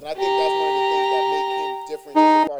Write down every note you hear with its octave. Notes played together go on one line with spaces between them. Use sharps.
G4 A#5
D#4 G#4